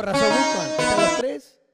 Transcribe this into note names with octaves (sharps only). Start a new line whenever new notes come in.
C#4
D#4
B3
E4